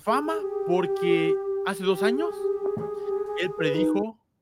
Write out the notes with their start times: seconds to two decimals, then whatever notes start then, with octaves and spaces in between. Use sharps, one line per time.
0.09 G#4
0.24 G#4
0.40 G4
1.84 G4
2.15 G#4
2.32 G4
2.48 G4
2.63 G#4
2.79 G#4
2.95 G4
3.11 G#4
3.27 G#4
3.42 G#4
3.59 B4
3.74 D#4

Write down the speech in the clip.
fama porque hace dos años él predijo